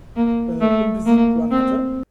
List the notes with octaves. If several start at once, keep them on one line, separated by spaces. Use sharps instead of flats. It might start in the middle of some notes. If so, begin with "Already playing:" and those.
A#3
A3
A#3
C4